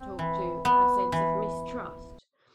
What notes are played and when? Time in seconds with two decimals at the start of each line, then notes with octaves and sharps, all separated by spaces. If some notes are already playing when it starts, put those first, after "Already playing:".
Already playing: C4
0.19 E3
0.65 B3
1.12 E3